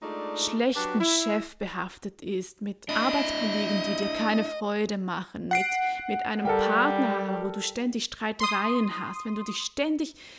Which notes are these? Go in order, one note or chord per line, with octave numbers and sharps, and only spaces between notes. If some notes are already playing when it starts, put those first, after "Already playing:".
G#3 A3 D4 D#4 F4 D5
F#3 D4 F#4 G4 B4
E4
D4 E4 D#5
F#5 C7 D7
G3 A4 A#4 G5
C6 D#6